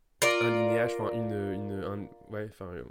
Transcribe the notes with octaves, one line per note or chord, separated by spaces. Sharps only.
F4 A#4 D5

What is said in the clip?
un linéage, enfin une, une, ouais, enfin